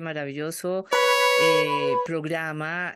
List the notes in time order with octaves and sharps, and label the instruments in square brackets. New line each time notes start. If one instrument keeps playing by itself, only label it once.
[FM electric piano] B4 B5 [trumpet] C#5